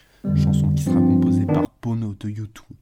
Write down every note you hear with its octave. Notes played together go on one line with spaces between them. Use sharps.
F2 D3 G3 B3
G2 F3 C4
D#3 B3 D4